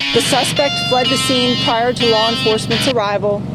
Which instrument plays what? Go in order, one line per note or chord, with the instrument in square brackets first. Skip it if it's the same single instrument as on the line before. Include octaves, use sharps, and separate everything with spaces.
[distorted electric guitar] C#3
E2
F5
C4
C4
C#2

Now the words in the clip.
The suspect fled the scene prior to law enforcement's arrival.